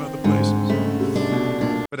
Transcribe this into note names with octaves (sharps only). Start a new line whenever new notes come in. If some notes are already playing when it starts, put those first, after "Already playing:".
Already playing: D#3 C4
G#2 D3
C#3 A3
C3
D4
B2
A#2 D4